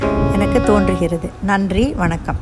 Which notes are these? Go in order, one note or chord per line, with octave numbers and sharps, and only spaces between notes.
A2 C3 G#3 C#4
F#4